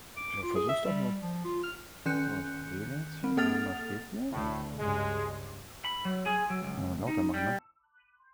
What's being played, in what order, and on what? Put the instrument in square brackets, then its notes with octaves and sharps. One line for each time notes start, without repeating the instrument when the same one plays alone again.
[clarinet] D6
F4
G#4
E5
G3
F3
F4
F6
[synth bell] D#3 C#4 F#6 G6 C#7
C4
A#3 A4 F#5 F6 A6 F7
[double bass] D2 [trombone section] A2
[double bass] C#2 G2 [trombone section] G#3
[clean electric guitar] B5
F#3
G#4
F#3
C#2
D#4
G3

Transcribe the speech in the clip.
Ja, versuch's doch mal. So, ich wähle jetzt hier. Die Nummer steht hier. Äh, lauter machen, ne?